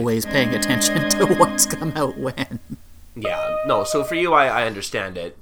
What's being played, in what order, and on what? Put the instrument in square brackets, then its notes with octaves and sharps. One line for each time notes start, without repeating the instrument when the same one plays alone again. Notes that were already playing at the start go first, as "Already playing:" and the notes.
[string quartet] G#3 C4 D4 D#5 C6 G#6
[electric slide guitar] D#5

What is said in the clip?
always paying attention to what's come out when. Yeah, no, so for you, I, I understand it.